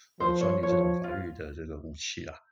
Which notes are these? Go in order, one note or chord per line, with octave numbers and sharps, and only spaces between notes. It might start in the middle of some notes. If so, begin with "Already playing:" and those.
F3 C5
C#5
F3 C#5
F4